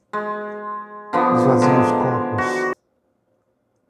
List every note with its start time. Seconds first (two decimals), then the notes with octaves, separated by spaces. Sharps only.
0.13 G#3
1.13 D3 F3 B3
1.62 D3 D#3 G#3
2.38 F#4